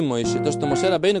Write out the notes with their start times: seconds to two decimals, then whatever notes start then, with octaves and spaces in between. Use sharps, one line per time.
0.24 A#2 G3 A#3 F4 F5
0.63 F#5
0.71 F4 F5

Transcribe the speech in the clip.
Мойши, то, что Моше Рабейну,